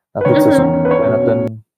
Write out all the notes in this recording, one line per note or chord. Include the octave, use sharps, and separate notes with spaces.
B4
D#3 C#5
C#4
E2
C#4
B4
C#4 C#5
B2
C#4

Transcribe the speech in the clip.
na tu cestu, mm-hmm. na, ten,